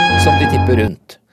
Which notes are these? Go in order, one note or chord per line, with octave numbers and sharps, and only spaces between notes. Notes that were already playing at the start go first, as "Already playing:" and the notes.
Already playing: F3 G#5
F#1
F#1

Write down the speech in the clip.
som de tipper rundt.